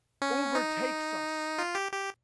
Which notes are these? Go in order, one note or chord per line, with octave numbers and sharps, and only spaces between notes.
C#4
D#4
F4
G4
G4